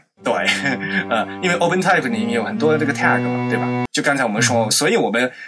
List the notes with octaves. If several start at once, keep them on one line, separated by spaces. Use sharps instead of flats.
G2 G3
G#2 G#3
A#2 A#3
B2 B3